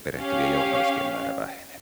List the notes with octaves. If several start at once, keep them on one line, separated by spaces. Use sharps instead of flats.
C#4 G4 F5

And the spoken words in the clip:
perehtyvien journalistien määrä vähenee.